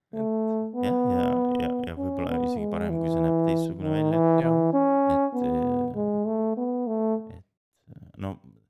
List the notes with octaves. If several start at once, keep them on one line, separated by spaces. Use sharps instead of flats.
A3
B3
C#4
B3
G#3
E3
D#3
E3
E3
C#4
B3
G#3
A3
B3
A3